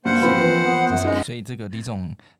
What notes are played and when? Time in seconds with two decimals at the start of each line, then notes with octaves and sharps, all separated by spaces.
0.05 G2 A#3 C5 F#5
0.22 F3 A#3 C4 B4
0.42 E3
0.65 B3
0.89 F#2
1.04 G#3 D#4